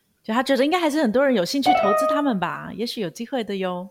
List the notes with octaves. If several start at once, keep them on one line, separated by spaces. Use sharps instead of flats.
F#5
E5
D#5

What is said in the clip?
就他觉得应该还是很多人有兴趣投资他们吧，也许有机会的哟。